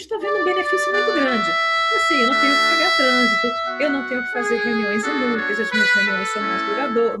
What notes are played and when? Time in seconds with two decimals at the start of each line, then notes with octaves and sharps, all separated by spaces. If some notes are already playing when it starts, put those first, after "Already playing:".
0.23 D5
0.91 B3 F#4 D5
1.25 E5
2.28 A3 D4 F#4 E5
3.65 B3 F#4 F#5
4.34 G#4
5.02 B3 D4 F#4 A4
5.37 C#5
5.71 B4
6.06 A4
6.40 A3 C#4 E4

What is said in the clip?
está vendo um benefício muito grande. Assim, eu não tenho que pegar trânsito, eu não tenho que fazer reuniões inúteis, as minhas reuniões são mais duradouras,